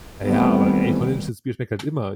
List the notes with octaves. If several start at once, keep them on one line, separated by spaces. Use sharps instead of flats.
D#3 E3 G3 A3 B3 C4